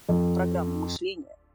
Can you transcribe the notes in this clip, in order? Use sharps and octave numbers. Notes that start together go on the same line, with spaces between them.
F2